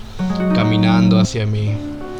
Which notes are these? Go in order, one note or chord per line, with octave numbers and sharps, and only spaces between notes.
F#3
G#3
F#4
D#4
F#3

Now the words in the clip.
caminando hacia mí.